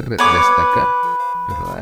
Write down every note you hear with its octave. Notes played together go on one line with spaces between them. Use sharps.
B4 C#5 D6